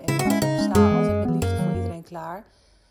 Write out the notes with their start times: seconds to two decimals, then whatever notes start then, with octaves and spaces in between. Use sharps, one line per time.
0.08 C#3 E4
0.19 F#4
0.25 G#3 C#4 E4
0.42 C#3 D#4
0.58 G#3 C#4
0.74 F#2 G#3
0.91 E3 B3
1.09 F#2
1.25 E3 B3
1.42 F#2 A#3
1.58 D#3 F#3
1.75 F#2